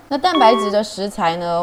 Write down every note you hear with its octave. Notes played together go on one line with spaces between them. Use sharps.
G4 C#6